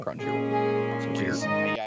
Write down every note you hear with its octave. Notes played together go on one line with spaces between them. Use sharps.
A#2 G#3 C#4 G#4
G#4
G#2 D#3 G#3 D#4 D#5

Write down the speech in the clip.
Crunchyroll, That's which weird. is uh, yeah.